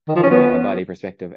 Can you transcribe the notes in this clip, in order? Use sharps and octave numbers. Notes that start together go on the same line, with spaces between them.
D#3
F3
C#4
B3